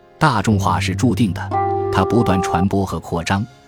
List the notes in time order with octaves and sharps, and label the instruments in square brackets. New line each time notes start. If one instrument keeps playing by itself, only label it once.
[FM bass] G2
[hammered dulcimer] F4 G4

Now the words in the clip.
大众化是注定的。它不断传播和扩张